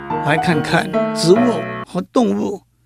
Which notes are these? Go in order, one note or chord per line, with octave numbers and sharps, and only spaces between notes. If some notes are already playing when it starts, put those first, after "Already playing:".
Already playing: C#2
D#3 A5
F#5
D#3
A3 E5
B1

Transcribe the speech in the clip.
来看看植物和动物